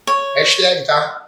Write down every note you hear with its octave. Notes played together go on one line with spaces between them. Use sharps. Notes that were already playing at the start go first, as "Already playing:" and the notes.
C#5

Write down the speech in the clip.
Hashtag, tá?